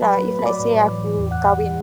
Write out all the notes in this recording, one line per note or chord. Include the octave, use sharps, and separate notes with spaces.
F#3 B4 B5
F#3
A3
B5
F#3 D5 D6
A2
A2
E3
E3
E2
F#2 F#5 F#6
E3
E3